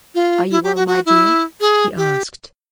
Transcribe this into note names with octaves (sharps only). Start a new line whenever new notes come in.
F4
E4
G4
F#4
F#4
E4
G#4
G4